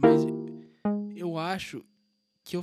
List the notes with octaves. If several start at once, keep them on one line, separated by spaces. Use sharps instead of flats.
D#3 A#3 E4 F4 G4 A#4
G#3